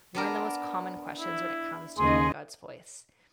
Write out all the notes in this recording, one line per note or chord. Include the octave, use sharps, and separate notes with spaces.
B3 D4 A#4
E4
D#2 C#3 G#4 D#5 C6